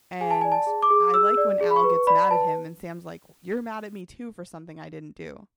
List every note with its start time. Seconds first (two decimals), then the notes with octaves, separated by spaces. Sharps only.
0.21 G#4 G#5
0.31 A5
0.41 D5 G#5
0.52 A5
0.67 G#4
0.82 D6
0.90 G#4
1.14 G#4 E6
1.37 D5
1.61 G#4
1.71 B5
1.76 C#6
1.84 B4
2.07 D5 B5
2.30 B4 A5